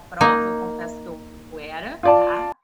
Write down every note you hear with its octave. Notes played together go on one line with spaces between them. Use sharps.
A#3 D#4
F4 D5 A5